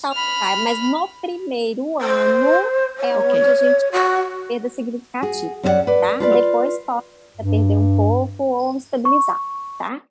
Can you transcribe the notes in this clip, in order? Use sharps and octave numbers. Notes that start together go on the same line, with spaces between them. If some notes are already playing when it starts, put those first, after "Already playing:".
B5 F6
C5
C#5
F#4
F#4 G#4
F#2 C#4 E4 F#4 D5 F#5
B4 D5
F4 B4 D5
G2
C#6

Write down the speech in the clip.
Tal, mas no primeiro ano é okay. onde a gente perda significativa, tá? Okay. Depois pode perder um pouco ou estabilizar, tá?